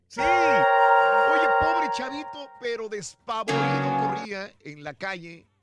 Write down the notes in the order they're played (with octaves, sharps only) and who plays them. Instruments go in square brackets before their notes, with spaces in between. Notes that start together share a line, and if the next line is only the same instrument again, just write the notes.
[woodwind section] A#4 C5 C#5 G5 A#5
[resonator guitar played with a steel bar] C#3 F#3 A#3 B3 C#4 D4